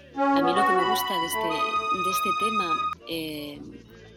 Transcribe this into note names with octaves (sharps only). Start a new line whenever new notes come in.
C#4
B3
F#4
B5
A3
D#6